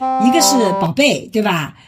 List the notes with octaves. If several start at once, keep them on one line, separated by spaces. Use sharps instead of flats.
C4
G3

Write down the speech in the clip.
一个是宝贝，对吧？